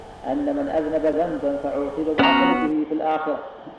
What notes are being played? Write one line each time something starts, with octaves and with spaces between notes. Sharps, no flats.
B3 C#4 F#4 A#5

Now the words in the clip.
أن من أذنب ذنبا فعوقب يعاقب به في الآخرة.